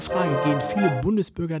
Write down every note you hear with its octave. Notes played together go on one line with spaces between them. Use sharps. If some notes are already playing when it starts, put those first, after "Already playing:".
Already playing: D#2
F3 C5 D#5
D3
G#2
G#2
G#2 F5 G#5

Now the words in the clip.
Frage gehen viele Bundesbürger